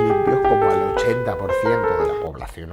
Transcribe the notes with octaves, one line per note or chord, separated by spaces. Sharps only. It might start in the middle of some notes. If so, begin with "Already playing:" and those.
Already playing: G#4
G4
G4
G4
A4
B4
C5
A#4
A4
G#4